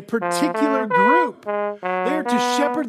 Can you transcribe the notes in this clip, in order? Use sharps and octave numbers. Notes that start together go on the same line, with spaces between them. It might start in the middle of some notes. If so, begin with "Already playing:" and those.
F3
A3
B4
G#3
F#3
B3